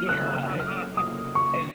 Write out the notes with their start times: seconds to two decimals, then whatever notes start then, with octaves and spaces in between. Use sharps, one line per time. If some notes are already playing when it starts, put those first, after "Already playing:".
Already playing: C#3 F#3 A#3 F6
0.09 F#6
0.60 F6
0.97 D#6
1.35 C#6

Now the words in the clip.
Yeah. and